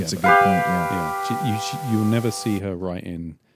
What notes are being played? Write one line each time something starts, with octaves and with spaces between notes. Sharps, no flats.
G4 B4 F5